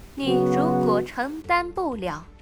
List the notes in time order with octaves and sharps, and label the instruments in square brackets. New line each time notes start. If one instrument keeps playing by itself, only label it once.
[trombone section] C#3 F#3 B3 F#4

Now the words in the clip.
你如果承担不了，